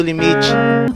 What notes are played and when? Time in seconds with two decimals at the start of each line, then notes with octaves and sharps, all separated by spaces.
0.18 C#3 G#3 C#4
0.47 A#3